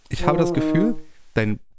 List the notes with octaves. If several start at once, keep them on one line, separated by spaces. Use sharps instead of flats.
F3
D#3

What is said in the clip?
Ich habe das Gefühl, dein,